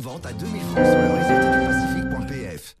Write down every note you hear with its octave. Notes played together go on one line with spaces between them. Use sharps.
F2
D3 B3 D#4 C5 G5
B1 C4 G4